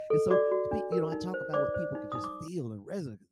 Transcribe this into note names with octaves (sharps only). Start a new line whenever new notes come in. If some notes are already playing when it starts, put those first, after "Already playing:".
Already playing: D#5
A4
F#4 D5 D6
F#4
D4
A#4
D#4
C5
C5 D5 D6
C5
D#4
D#4 D#6
D6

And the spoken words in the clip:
And so, you know, I talk about what people could just feel and resonate.